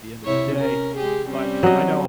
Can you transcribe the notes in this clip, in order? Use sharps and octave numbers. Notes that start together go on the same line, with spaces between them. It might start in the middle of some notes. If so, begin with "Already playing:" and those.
C3 E4 C#5
C#4 A#4
G#3 G4 G#4
G3 C4 C#4
F#3 D#5